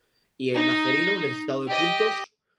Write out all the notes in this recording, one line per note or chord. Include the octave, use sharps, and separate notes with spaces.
D#4
G4 D#5